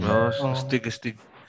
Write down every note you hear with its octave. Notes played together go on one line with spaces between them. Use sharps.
C#5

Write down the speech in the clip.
No, Oo. astig, astig.